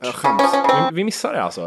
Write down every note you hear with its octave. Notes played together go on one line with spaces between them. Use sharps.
C#3 C#4
C#4
F3
C#4
C#3 C4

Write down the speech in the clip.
Jag skäms. Vi, vi missade det alltså.